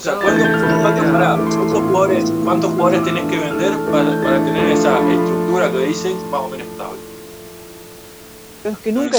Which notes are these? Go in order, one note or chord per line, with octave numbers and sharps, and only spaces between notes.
A6
E3 A3 E4 G6
A6
G6
F6
E3 A3 E4 B5
E3 A3 E4
E3 A3 E4 D6
C6
C6
A2 E3 B3 F4
A2 E3 B3 F4
A2 E3 B3 F4
A2 E3 B3 F4 F6
E6
D6
E6
E3 A3 D4
E3 A3 D4 F6
E3 A3 D4
G6
E3 A3 D4 A6
F3 A3 D4 F4
F3 A3 D4 F4 B5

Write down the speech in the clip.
sea, Acaba ¿cuánto- de salir cuántos, a- pará, ¿cuántos jugadores, ¿cuántos jugadores tenés que vender para, para tener esa estructura que dicen más o menos estable? Pero es que No nunca